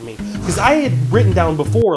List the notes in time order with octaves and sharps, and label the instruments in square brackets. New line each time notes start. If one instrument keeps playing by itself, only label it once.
[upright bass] G#3
G1
C2
B3
B2
G#2
F2
F4
G#2